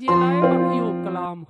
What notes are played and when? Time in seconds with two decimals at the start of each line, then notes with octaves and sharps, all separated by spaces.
0.08 F3 C6
0.42 C4 F4